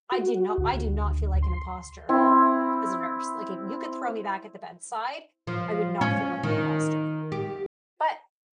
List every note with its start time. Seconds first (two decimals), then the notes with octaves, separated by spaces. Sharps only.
0.12 F#4
0.57 D2
1.42 C6
2.09 C4 E4
5.47 F3
6.01 C#4
6.43 D#3
7.32 G4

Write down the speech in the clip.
I did not, I do not feel like an imposter as a nurse. Like if you could throw me back at the bedside, I would not feel like an imposter. But